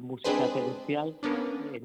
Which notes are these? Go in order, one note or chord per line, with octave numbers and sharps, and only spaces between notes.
G#3 C4 D4 G#4 B4 C5
A#3 B3 C#4 D4